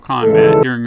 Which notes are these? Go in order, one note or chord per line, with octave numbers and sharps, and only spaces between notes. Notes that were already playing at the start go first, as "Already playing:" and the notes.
D#2 C#3 E3 G#3 A4